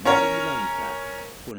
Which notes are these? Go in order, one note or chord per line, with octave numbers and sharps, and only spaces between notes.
C#4 A#4 C#5